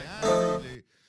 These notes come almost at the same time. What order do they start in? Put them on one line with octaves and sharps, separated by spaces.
A3 D#4 F3